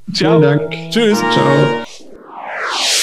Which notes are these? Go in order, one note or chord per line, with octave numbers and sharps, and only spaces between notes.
A#4
E3
A#2 D#4 A#4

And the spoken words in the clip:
Gut. Ciao. Vielen Dank. Tschüss. Ciao.